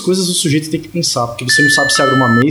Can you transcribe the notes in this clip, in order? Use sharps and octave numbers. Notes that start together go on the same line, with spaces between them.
A6
E6